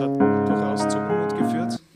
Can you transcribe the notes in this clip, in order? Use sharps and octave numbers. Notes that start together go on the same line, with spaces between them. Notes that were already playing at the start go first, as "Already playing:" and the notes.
Already playing: C#3
G#2
G#2
D#4
G#4
A#2